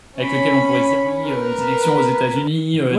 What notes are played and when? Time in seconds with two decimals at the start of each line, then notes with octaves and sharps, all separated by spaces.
0.17 C#4 B5
1.23 A#4 B4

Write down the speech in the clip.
avec lequel on pourrait se dire oui, euh, les élections aux États-Unis, euh, Ouais, des